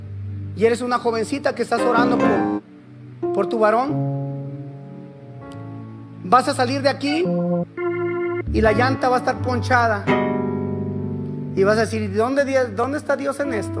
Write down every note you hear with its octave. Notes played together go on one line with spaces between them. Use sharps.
G3 D#4 C5
C#2
F#2 A#3 C5
G#2 G5
F4
C#3
F#5
F3
F4
D2
A2
D2 B2 G3 G#3 F#4 D#5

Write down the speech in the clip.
y eres una jovencita que estás orando por, por tu varón. Vas a salir de aquí y la llanta va a estar ponchada. Y vas a decir, ¿dónde, dónde está Dios en esto?